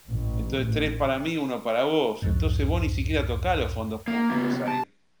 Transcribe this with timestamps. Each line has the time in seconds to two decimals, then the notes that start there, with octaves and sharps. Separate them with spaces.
0.10 A1
0.57 A1
2.22 C2 F2 G#2
4.08 A#3
4.31 C#3 B3
4.53 C3
4.68 A5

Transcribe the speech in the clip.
entonces tres para mí, uno para vos, entonces vos ni siquiera tocás los fondos públicos ahí.